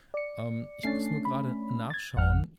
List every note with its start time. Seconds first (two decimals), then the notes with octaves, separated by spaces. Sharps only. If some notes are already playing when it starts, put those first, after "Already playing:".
0.14 D5 C#7
0.83 A3 C#4 D4 A6 C7
1.25 B5
1.90 G#6 A6
2.17 G#1 F2 F#5 F6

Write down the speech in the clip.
Ähm, ich muss nur gerade nachschauen.